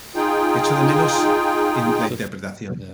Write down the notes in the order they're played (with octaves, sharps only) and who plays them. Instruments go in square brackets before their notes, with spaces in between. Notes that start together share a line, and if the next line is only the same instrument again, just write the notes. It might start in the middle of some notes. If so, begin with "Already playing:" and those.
[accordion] D#4 F4 G#4 G5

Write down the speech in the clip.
echo de menos la interpretación.